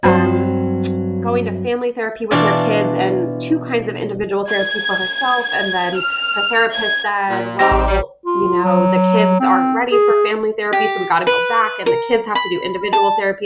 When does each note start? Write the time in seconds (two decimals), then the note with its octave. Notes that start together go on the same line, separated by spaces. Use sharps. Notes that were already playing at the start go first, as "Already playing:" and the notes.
0.03 G2 F#3 C4 C5
2.31 B2 E3 D4 F4 D5
4.50 G#6
5.95 F6
6.72 G#6
7.29 A#2
7.59 C3 G#3 C4 D#4 G4 C5 A#6
7.71 A1
7.87 G3
8.26 F4
8.65 F#3
9.40 C4
9.92 G#4
10.73 G4
11.27 B4
11.86 A#4
12.35 B5
12.93 A5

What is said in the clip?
um, going to family therapy with her kids and two kinds of individual therapy for herself. And then her therapist said, Well, you know, the kids aren't ready for family therapy, so we got to go back, and the kids have to do individual therapy,